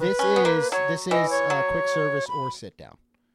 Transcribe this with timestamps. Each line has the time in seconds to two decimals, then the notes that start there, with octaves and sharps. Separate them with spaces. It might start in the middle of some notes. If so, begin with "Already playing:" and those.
Already playing: B4
0.19 C#4
0.36 B3
0.45 A#3
0.72 F#3 C#5
1.11 E3 D#5
1.30 C#5
1.50 F#3
2.28 B5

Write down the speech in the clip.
This is this is uh, quick service or sit down.